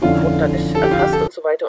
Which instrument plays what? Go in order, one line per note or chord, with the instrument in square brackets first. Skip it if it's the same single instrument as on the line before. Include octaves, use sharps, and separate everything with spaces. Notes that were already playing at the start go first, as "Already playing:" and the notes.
[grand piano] F2 D3 F3 C#4 E4 [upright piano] F4
[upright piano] A4
G4
F4
G4
A4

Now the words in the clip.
wurden da nicht erfasst und so weiter.